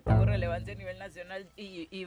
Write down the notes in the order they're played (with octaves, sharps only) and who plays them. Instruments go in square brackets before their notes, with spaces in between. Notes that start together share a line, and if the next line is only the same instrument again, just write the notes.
[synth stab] B1 F2 A2